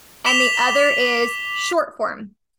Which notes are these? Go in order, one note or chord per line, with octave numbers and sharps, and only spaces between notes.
D6 B6 E7 F7 G7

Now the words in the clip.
and the other is short form.